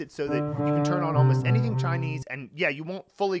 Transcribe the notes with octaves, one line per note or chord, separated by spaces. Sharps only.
D3
D3
C3
B2
C3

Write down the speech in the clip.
it so that you can turn on almost anything Chinese and yeah, you won't fully